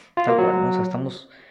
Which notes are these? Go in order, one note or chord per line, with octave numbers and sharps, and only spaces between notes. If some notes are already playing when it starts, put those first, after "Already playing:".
F4
A#3
F#3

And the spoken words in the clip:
tal cual, ¿no? O sea, estamos...